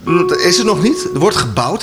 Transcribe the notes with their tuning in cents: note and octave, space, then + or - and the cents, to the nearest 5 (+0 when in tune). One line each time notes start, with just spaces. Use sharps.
F#4 -20 C#6 +0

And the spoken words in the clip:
is er nog niet. Er wordt gebouwd.